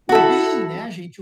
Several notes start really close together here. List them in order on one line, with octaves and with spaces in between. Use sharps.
F#4 A4 E4